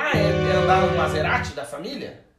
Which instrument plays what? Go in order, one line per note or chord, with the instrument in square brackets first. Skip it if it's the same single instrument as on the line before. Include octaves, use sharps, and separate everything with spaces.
[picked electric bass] E2 G2 G3 [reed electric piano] D#3 [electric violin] F#4 [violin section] C5 D5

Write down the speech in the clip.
Ah, é, é andar no Maserati da família?